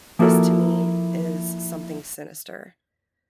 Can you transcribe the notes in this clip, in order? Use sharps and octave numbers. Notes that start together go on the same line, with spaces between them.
F3 A#3 E4 F#4 A4 A#4